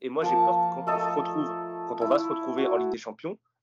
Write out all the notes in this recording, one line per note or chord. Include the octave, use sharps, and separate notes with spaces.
F3 A#3 A5
A3 A4 D#5
E4
F#4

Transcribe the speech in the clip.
Et moi, j'ai peur que quand on se retrouve, quand on va se retrouver en Ligue des Champions,